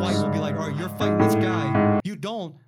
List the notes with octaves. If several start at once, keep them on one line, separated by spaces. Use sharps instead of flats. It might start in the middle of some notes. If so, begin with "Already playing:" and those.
Already playing: G2
G#2
G#2
A2
G#2